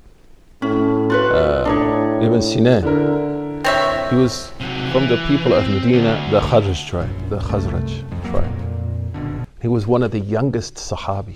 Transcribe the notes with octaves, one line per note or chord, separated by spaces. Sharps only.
A2 C#4
F4 F#4 B4
A2 D4 D#4 C#5
D3 E4 A#4
C4 C#5 E5
C3 F#3
E3
C4
D2
A#1 F#2
C2 F#2 A3
F2
F#3 A#3
F2 A#2
F#1 B2 D3